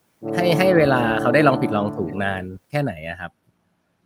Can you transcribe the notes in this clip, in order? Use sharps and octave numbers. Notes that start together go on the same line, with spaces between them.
A2 D3